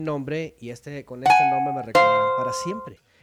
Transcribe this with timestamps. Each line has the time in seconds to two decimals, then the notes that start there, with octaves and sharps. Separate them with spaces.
1.26 F#5 G#5
1.95 C5 F5